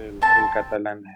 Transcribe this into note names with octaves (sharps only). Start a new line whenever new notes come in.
C4 A5